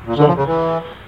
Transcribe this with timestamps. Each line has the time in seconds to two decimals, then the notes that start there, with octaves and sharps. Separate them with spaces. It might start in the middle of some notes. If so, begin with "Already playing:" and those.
0.07 A#2
0.17 D3
0.27 F3
0.36 C#3
0.46 E3